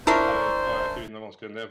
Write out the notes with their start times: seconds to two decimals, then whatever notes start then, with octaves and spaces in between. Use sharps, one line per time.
0.07 C#4 D4 E4 A#4 C5 A5 A#5